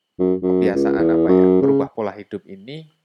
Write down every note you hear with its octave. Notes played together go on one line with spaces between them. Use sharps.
F#2
F#2
C#2
E2
F#2
C#3